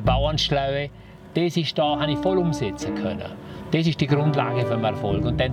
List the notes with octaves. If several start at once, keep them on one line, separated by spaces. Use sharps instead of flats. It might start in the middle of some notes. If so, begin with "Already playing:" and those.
A1
C2 D4
G#2 D#3
B2 D3 G4 B4 D5
C2 F2 D#3